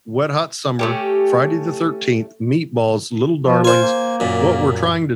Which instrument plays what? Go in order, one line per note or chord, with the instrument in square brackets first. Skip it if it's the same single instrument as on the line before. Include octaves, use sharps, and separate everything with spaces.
[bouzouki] A3 C#4 G4
[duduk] F3
[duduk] F4 [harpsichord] C5 G#5
[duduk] A#3
[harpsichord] F#2 A#2